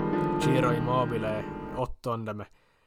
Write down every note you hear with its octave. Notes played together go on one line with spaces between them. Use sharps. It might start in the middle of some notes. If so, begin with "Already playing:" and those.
Already playing: D#3 F3 G3 G#3 B3
D3 F3
D#3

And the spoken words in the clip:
Ciro Immobile är åttonde med